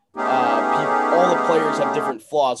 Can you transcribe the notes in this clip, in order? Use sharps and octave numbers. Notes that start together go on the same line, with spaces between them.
A3 B3 C#4 D#4 G4 G#4